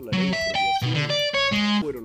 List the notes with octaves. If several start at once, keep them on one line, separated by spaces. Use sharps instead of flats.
F#3
E5
G5
B2
D3
D5
C#5
G#3